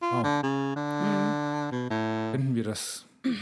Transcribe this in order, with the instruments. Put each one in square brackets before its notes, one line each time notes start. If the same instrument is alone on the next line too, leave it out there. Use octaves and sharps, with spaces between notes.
[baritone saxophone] F4
D3
C#3
D3
B2
A2